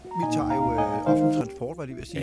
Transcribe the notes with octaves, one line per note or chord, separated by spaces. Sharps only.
A#5
A#2 A#3 D#4 D#5 G#5
F5 A#5
D#5 G#5
D#3 G#3 D#4 C5 F5